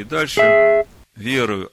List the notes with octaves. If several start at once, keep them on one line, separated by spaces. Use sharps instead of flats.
G#4 E5